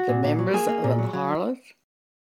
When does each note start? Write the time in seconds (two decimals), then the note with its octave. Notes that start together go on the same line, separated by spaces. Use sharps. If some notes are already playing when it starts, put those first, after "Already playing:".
Already playing: F#4
0.09 A#2
0.24 A#2
0.39 F#3
0.53 A#3 G#4
0.69 A#3
0.84 A#2
0.99 F#3
1.13 F#3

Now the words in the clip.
the members of an harlot?